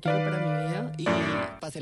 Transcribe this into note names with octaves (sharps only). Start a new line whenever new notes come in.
D#3 B4 D5 F5
F#2 A2 D5